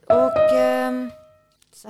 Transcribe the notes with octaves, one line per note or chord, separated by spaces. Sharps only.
E5
D#5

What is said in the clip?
Och ehm, så